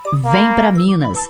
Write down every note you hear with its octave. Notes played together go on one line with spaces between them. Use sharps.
A#3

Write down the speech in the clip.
Vem para Minas.